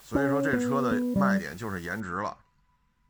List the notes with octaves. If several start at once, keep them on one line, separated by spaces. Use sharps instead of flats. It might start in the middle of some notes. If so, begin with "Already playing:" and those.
C#4
B3
B3
G3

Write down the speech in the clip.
所以说这车的卖点就是颜值了。